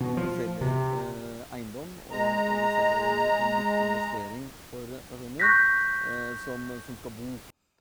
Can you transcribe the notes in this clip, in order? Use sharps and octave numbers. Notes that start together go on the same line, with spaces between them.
B2
F3
C3
G#3 A#5
C#6 F#6 G6 A#6 B6